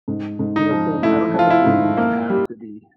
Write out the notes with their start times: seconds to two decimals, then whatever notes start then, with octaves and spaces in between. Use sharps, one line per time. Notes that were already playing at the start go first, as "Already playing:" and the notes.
0.08 G#2
0.39 G#2
0.56 D#4
0.71 F3
1.03 A3 E4
1.34 F3 F4
1.50 E4
1.66 G#2
1.97 A#3
2.30 G3